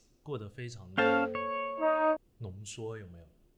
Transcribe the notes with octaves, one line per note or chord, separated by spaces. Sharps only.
A#3 C#4 A4 C5 F5 A5
C#5
D#4